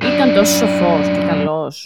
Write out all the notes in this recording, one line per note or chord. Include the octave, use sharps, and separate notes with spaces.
F#2 D4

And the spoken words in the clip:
Ήταν τόσο σοφός και καλός.